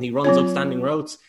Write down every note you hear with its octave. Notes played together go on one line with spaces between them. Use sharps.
F#3 C4 F4 C#5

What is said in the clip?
He runs outstanding routes.